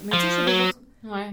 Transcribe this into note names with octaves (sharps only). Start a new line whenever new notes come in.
F3
F#3